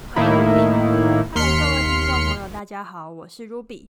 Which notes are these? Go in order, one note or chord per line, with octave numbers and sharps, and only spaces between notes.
A2 D#3 A#3 D#4 E4
D#2 C6 F6 B6 C#7